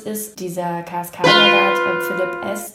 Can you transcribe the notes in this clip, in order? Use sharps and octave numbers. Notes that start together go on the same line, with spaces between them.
F4 B4